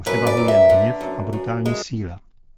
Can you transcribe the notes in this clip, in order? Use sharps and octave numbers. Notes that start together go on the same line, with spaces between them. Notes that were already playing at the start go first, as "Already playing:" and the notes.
F#2 B4
D5
F#2
E5
D3
F#2
F#2
G#3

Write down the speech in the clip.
převahu jen hněv a brutální síla.